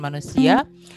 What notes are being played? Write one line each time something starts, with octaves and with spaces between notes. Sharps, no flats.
C4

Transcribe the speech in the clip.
manusia